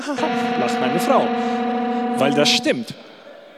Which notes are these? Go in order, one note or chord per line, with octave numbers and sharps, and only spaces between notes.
A#3 B3